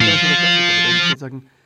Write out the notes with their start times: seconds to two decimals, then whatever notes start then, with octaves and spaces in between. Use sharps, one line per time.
0.01 F4 C5